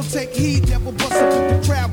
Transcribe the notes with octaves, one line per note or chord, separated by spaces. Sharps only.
C#4 F#4 D5